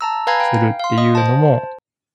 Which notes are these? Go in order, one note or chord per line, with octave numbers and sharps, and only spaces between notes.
A5 A#5 E6
B4 F5 G#5 A#5 B5 G#6
F5 G5
F5 C6
D#5 D#6
C5 A5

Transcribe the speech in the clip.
するっていうのも、